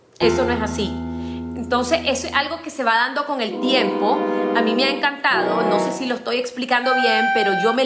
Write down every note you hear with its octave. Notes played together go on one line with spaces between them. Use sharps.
E2 F4 A5
G3 G#3 A#3 B3 D#4 F4
B2 D#3 E3 F#3
G5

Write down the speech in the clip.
eso no es así. Entonces eso es algo que se va dando con el tiempo. A mí me ha encantado, no sé si lo estoy explicando bien, pero yo me